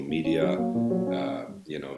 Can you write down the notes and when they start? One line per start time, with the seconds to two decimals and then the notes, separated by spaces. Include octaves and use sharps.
0.09 A#3
0.24 C#4
0.42 F#3
0.58 A#3
0.74 A#2
0.90 F#3
1.07 C#4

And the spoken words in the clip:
media, uh, you know,